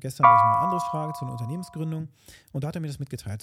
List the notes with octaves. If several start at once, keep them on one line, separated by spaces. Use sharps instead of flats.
F5 B5 C#6 D6